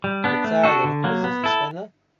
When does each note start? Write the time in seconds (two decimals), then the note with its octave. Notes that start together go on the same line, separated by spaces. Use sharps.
0.04 G3
0.24 B3 D4
0.44 A3
0.64 D4 F#4 A4
0.84 D3
1.04 F#3 A#3
1.24 B3
1.44 E4 A4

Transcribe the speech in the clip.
the tzar that causes the shechina,